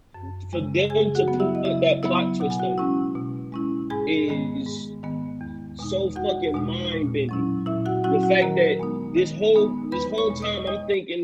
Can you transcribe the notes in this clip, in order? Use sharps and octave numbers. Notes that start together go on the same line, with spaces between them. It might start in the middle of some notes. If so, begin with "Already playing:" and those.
F#2
C#3 G#3
C#3 G#4 G#5
F#4 F#5
F#3 B3
E4 E5
D#5
C#3 E4 E5
F#3 B3 E4 E5
B2 F#5
G#5
F#4 F#5
G#3 C#4 E4
B2
G#3 C#4 E4
G#2 G#4 G#5
D#3 G#3 B3
G#2
D#3 G#3 B3
E2
B2 G#3 D#4
E2 F#4 F#5
B2 G#3 D#4
A#2
F#3 C#4 E4
A#2 E4 E5
F#4 F#5
F#3 C#4 E4 F#4 F#5
F#4 F#5
D#3 A#4 A#5
G#3 B3 D#4
D#3
G#3 B3 D#4
E2 B4 B5
C#5 C#6
B2 G#3
D#5 D#6
E2 D#5 D#6